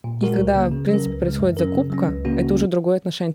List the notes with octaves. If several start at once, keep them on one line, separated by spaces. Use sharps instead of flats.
A#2
G#3 F#4 A#4
C#2
C#3 A#3
C#3
F#3 C#4 A#4
C#2
C#3
G#3
F#2
F#3 C#4 A#4
C#3
F#3 C#4
C#2
C#3 A#3 C#4 F#4